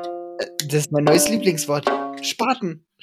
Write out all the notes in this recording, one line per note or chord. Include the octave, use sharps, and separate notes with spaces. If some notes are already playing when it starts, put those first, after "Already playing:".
Already playing: F3
D3
C#3